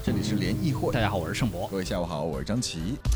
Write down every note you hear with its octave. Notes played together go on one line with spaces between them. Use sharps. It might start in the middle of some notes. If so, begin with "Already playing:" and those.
G#2 C3 F3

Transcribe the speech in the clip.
这里是联易会，大家好，我是盛博。各位下午好，我是张琪。